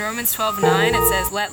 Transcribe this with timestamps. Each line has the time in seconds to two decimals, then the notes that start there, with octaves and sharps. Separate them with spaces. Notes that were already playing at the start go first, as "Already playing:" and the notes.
0.47 D#6
0.63 E3 F4 A4 A#4 G5
0.92 A#1 A#5 D#6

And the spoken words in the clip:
Romans 12 9, it says, let